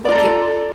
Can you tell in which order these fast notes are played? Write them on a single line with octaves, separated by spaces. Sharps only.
D5 F4 A#5 A4